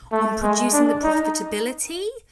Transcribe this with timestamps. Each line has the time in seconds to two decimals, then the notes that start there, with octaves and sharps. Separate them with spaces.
0.12 A3
0.42 G#3
0.73 D4
1.03 D#4